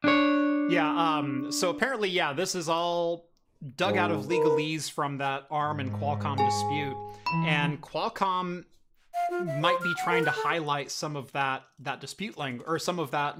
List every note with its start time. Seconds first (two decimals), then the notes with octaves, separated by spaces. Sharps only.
0.04 D4 C#5
3.86 G#2
4.29 D#4 A#4 B4
5.62 G#2
6.38 G#4 G#5
7.26 E3 B5
9.14 F5
9.30 F4
9.47 E5
9.62 C5
9.82 F6
9.97 F#5
10.10 A#4
10.24 F#6
10.36 A4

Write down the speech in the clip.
Yeah. Um, so apparently, yeah, this is all dug out of legalese from that ARM and Qualcomm dispute, and Qualcomm might be trying to highlight some of that that dispute language or some of that